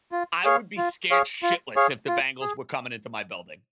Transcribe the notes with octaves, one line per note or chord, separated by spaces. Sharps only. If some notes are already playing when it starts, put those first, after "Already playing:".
F4
G#4 C#5 F5
F4
G#4 C#5 F5
F4
G#4 C#5 F5
F4
G#4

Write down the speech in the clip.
I would be scared shitless if the Bengals were coming into my building.